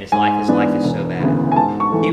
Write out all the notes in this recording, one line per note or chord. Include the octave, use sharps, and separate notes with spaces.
G#2 G#5
E3 B3 D4
E1
D2 C#3 E3 B3
G#5
G#2 A5
C#6
E3 A3